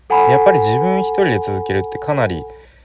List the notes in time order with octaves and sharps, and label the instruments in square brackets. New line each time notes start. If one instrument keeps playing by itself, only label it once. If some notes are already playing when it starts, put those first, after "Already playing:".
[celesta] A4 F#5 G#5 A#5 B5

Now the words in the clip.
やっぱり自分一人で続けるってかなり、